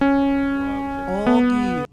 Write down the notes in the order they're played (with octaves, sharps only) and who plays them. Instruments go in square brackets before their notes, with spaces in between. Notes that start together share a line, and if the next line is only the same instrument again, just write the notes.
[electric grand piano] C#4
B3